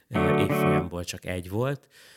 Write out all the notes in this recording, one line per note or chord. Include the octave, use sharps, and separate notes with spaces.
D3 F#3 A3
D3 F#3 A3